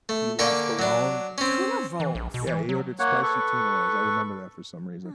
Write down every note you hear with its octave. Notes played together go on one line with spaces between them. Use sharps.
A3
D3 A#3 A4 D5 G#5 C#6
F#3 D4
C4 C#4
E3
A#1
B2
E3
F#3
A#3 C#5 F#5
A4 B4 C#6